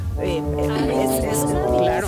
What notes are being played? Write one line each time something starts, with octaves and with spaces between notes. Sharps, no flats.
D3
D3
C3
D3
B2